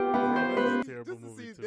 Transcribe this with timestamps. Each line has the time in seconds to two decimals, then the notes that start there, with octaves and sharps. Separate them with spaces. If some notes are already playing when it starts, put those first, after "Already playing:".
Already playing: B3 F4 G4
0.14 B3 B4
0.36 C5
0.57 B3 B4